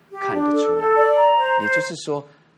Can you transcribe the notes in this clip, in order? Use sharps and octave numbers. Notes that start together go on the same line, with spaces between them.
G4
D4
A4
A4
D5
A#5
C5
C5